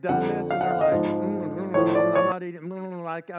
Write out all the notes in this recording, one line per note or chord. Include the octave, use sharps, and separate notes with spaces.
F2 D3 F3 F#5
F5
F#5
F5
D#5
G#2 F3
A2 F3 C#5
D5
C#5